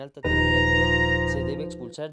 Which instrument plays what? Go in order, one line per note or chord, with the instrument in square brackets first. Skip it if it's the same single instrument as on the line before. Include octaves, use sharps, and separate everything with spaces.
[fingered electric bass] D#1 [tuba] F3 [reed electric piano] D#4 G4 B4 [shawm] A#5